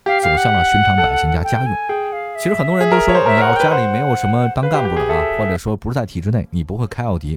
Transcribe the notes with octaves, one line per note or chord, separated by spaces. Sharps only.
G4 F5
F5
F#5
A4
G5
G#5
G#4 G5
F5
E5
G#4
A#4
C#5
C5
A#4 E5
A#4
F#5
A#4
B4 G5
C5 F#5
B4 F5
G4
G4
G#4
A4 E5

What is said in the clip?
走向了寻常百姓家 家用。其实很多人都说，你要家里没有什么当干部的啊，或者说不是在体制内，你不会开奥迪。